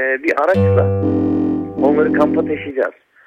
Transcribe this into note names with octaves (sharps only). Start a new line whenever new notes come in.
G2
F1
F1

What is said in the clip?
bir araçla onları kampa taşıyacağız.